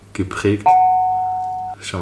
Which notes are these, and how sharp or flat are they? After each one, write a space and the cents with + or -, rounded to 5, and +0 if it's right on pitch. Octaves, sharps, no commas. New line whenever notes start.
F#5 +0 A#5 -45